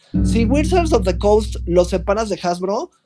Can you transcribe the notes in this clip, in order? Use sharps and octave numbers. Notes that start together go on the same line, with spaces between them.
B1 G#2 F#3 D4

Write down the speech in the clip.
si Wizards of the Coast lo separas de Hasbro,